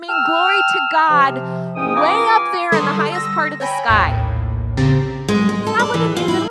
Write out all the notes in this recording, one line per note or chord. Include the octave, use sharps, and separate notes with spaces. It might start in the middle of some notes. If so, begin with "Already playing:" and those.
G5 A5 E6 F6
C3 F3
E2 G#2 C#4 G5 D#6
F4 B4 F5 G#5 A#5 D6
D3 G3 A4 A5 C6 D#6
E6 A#6
C#5 G5 G#5 B5
A#1 D#2 A2
C#3 C4 G4 A#5 A6
G#3
G#3
A4
D5
E3
F4
E4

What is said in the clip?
mean glory to God way up there in the highest part of the sky. It's not what it means at